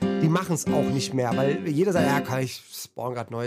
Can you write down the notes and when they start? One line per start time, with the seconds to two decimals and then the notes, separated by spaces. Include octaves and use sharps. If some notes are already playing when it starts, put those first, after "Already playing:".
0.02 G3 C4 F4
0.66 G3 C4 F4
1.31 G3 C4 F4
1.96 G3 C4 F4